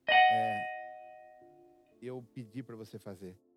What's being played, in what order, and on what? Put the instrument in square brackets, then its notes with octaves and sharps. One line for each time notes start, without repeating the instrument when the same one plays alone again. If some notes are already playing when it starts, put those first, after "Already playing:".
[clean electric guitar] D#5 F#5